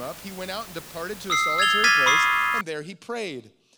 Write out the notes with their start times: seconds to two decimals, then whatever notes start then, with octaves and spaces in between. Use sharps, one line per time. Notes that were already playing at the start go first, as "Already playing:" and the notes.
1.30 D#6 E6 C7
1.58 E6 G#6 A6 F7 G7
1.84 D6 F6 G#6 A6 B6 D#7
2.06 B5 C#6 D#6 C7